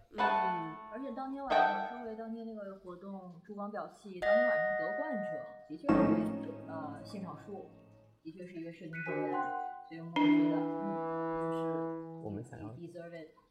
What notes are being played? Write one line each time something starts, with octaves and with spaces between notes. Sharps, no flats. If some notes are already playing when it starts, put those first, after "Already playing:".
A3 B4 F#5 A5
A4 E5 F#5 G5
D#5 F#5 A#6
G#1 A2 F3 C#4 D#4 E7
F#6 B6 C#7 D#7
D4 F#4 A#4 C5 G#5 B6
F#5 G5 C6 F#6
E3 D4